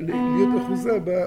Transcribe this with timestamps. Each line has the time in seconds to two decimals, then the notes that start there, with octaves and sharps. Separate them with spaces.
0.10 B3